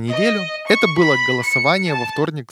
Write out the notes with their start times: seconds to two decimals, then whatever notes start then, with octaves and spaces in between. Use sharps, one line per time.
0.10 D#5
0.68 C#6
0.98 B5
1.45 C#7
1.88 A5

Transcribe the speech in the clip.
неделю, это было голосование во вторник